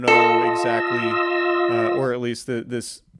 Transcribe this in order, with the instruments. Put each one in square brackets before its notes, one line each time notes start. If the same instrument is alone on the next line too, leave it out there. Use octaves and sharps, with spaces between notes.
[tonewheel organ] F4 D#5 E6 [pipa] A4